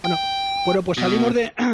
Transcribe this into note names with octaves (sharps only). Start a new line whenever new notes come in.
G5
B2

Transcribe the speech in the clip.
Bueno, bueno, pues salimos de